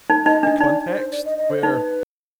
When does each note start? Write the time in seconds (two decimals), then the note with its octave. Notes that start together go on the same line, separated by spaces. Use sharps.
0.10 D#4
0.26 D#4 D#5
0.43 D4 D#5
0.60 D#4 D5
0.87 C5
1.12 D5
1.25 D#5
1.38 D#5
1.50 C5
1.63 D#4 B4